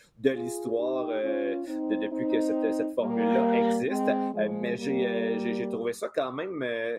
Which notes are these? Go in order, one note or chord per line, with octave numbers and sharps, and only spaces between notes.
F4 G#4
D#4 G4
C#4 F4
C4 D#4
C4 D#4
G3 A#3
G#3 C4
F3 G#3
G3 A#3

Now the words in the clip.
de l'histoire de, depuis que cette, cette formule-là existe. mais j'ai trouvé ça quand même